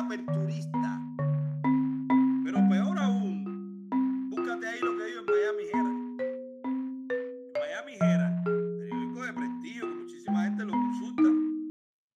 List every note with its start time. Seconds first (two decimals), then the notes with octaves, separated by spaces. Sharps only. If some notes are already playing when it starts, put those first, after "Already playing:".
Already playing: B3
0.28 D#3
0.74 B3
1.19 D3
1.64 C4
2.10 C4
2.56 G3
3.01 G3
3.46 F4
3.92 C4
4.37 F4
4.83 F4
5.28 G#4
5.74 B3
6.19 C5
6.64 C4
7.10 B4
7.55 D5
8.01 F3
8.46 G#4
8.92 B3
9.37 B3
9.82 F4
10.28 G#3
10.73 B3
11.18 D#4